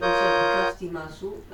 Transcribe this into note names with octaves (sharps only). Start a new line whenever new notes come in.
F4 A#4 C#5 D#6 G6